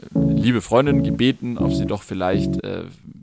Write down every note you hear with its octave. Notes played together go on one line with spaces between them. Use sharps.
D2 C#3 E3 A3 C#4
D2 C#3 E3 A3 C#4
D2 C#3 F#3 C#4 E4
D2 C#3 F#3 C#4 E4